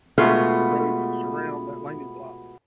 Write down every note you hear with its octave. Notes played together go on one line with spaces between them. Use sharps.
B2 G#3 A3 B3 F4